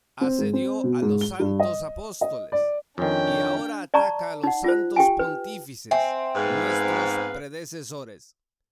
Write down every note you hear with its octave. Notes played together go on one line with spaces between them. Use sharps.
C4
G#2
C4
B2
G#2
G7
G2
D#5
D#5
D5
F2 D#3 C#4 D4 G5
D5 A5 A#5 C#6
D#4 F#5
F4 C5
G4 G5 G#5
B4
C4 E5 F#5 G#5
G#2 B3 B4 F5